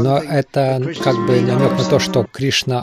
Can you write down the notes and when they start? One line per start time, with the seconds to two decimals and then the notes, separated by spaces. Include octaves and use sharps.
0.96 D3 G3 F4
1.59 F#3 D#4 C#5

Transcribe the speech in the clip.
но это как бы намек на то, что Кришна,